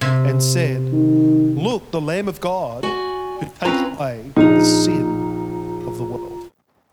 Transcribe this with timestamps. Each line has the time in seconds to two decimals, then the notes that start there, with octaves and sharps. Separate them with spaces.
0.01 C3
0.92 D#3
2.83 F#4 D5 G#5
3.65 C4 C#4 F4 B4 A#5
4.36 A#1 D4 D#4 F4 A#5 F7